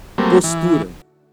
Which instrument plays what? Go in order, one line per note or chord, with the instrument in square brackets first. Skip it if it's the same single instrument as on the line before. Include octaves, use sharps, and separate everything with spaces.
[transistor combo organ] F#3 G3 A3 A#3 C4
E3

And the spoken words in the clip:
postura,